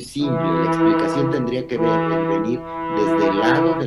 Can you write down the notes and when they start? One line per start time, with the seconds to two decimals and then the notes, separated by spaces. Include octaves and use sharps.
0.23 E3
1.77 E3
2.53 E3